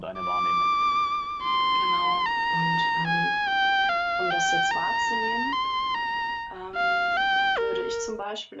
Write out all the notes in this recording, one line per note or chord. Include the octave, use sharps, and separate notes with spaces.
D6
C6
A#5
G#5
G5
F5
G5
A#5
C6
A#5
F5
G5
A#4